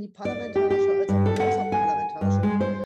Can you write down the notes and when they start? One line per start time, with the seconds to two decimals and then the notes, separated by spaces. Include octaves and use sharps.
0.25 D5
0.56 G4
0.70 G4
1.09 G2
1.26 A4
1.40 F#5
1.72 G#5
2.21 G2
2.43 G#3
2.61 C5